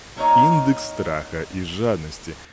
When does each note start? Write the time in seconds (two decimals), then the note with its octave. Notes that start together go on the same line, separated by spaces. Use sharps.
0.16 F#3 A#3 D#4 B4 C#5 D#5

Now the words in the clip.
Индекс страха и жадности.